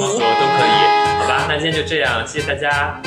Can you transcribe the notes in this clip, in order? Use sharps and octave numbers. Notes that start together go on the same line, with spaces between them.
E4 G#4